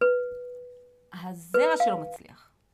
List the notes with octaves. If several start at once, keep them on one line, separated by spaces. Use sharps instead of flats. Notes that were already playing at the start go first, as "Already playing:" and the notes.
B4
B4
F5